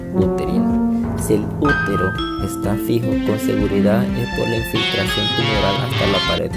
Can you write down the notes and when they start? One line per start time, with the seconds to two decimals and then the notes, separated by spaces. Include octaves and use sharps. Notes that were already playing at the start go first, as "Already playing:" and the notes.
0.13 F#3
0.51 A#3
1.03 G#1 E2
1.65 D#6 G6
2.18 E4
3.04 C4
3.58 G3
4.08 A5
4.76 F#3
5.09 G#4
5.40 C#3
5.92 A2 G3
6.13 F4